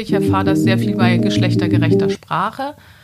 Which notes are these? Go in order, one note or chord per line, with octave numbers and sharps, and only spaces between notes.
D#3 G3
G2
D#3 G3
A#2
G#3 D#4
A#2
G#3 D#4
A#1
G#2 G3
A#1
G3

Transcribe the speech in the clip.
Ich erfahre das sehr viel bei geschlechtergerechter Sprache